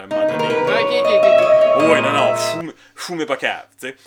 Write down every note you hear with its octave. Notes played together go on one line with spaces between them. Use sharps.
D#4
D#3 A#3 B4
A#4
B4
C#5
D#5
E5
C#5
D#5
C#5
A#2 G#3 D#5
E5